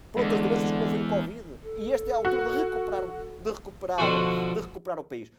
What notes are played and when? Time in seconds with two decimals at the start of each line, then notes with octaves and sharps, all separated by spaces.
0.17 E2 D3 G#3 C4
1.62 A4
2.25 F#4
3.98 B2 D3 F3 F4 F#4